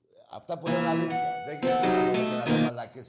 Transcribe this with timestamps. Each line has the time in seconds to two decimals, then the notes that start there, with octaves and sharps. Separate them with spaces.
0.66 G2 A#2 E3
1.10 F#5
1.62 C4 A4 F#5
1.83 C#3 F#3 G3 D#4
2.14 A3 A4 D#5
2.46 A#2 D#3 F3 A#3